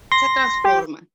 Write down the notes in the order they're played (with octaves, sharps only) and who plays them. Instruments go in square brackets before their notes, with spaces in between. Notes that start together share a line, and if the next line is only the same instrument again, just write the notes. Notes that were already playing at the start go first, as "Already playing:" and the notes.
[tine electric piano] C6 [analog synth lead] A#6
[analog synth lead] G4